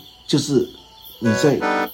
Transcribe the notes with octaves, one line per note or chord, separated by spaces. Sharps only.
B2 B4 C#5
G3 B3 D4 D#4 A4 B4